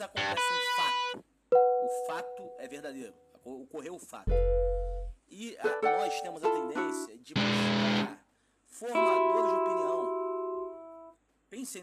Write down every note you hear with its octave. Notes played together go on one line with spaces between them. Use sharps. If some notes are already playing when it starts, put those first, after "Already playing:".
G2
B4
B4 F#5
F1 A4 B4 F5
A4 B4 D5
A4 D5 F#5 G5
E4 F4 A4 A5
D4 E4 F#4
G#3 D4
E4 F#4 G4 C6